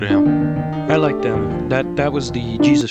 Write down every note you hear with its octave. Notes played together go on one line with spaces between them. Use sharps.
D4 D#4
D#3
D#3
D#3
D#4
G4
A3
G4
D#2
F3
F3
F3
D#2
F3
D#2
F3
D3 D4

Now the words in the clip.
Instagram. I like them. That that was the Jesus